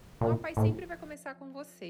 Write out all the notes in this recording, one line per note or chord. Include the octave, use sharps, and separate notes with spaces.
A#2
A2